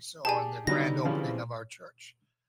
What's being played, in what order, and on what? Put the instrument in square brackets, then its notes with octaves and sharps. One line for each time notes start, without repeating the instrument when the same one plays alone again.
[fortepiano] G4 G#4 D5 [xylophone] G#5 A5
[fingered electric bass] D3 [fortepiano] F#3 G3 B3 [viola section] D#4 [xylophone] A#6
[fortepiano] C#3 F3 G3 [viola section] E3 C4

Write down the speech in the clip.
So on the grand opening of our church,